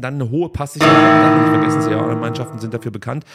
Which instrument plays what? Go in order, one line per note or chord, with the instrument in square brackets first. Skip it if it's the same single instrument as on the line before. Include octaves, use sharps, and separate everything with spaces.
[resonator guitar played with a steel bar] A2 D#3 E3